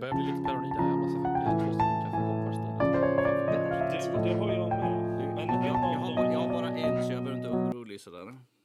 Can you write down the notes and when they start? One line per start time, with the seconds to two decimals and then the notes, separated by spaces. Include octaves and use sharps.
0.12 C#3 F3 A5
0.45 A5
0.71 A5
0.79 C#3 F3 A#5
1.25 F#5
1.35 G5
1.45 A2 E3 G#5
1.80 A5
2.13 A2 E3 G#5
2.80 C#3 F3 D5
2.94 C5
3.03 C#5
3.18 C#5
3.25 D5
3.48 C#3 F3 D#5
3.71 F5
3.81 E5
4.15 A2 F3 D#5
4.49 D#5
4.71 G5
4.82 A2 F3 G#5
5.49 B2 F#3 A5
5.75 A5
5.82 G#5
6.16 B2 F#3 D#5
6.50 D5
6.84 B2 F#3 D#5
7.51 B2 F#3